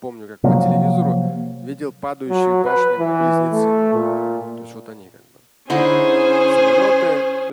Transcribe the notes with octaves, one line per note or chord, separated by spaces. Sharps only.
C3 F3 F#3 A#3
F#3
B4
E3
A3
A#2
D3 C#4 D#4 E4 G#4 C5